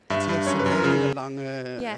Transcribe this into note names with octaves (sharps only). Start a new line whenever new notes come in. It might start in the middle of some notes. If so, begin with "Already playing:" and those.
G2 E5
G2
F#2 C#5
B4
F#2
A#4
C#3